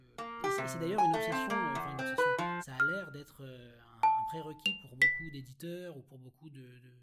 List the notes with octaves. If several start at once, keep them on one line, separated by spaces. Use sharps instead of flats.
A#3
G4
C3
G#5
A3
C4
A#3
E2
C4
B4
F3
F6
A5
F7
B6